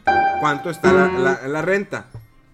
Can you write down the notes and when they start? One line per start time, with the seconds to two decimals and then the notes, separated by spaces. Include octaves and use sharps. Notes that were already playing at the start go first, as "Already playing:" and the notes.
0.07 G5
0.84 F#3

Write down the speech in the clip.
cuánto está la, la- la renta.